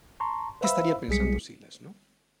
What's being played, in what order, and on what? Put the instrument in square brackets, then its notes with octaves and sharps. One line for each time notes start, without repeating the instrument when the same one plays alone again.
[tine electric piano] A5 A#5 C6 C#6
B4 C5 E5 F5 B5 E6
B1 G3 G#3 G#4 B6 C#7